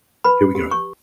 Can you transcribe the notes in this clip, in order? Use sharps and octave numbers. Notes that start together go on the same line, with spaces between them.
B4 B5
G4
C#6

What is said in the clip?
Here we go.